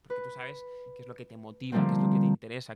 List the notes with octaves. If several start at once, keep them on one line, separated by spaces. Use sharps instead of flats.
B4
D3 F3 G3 A3 A#3 C4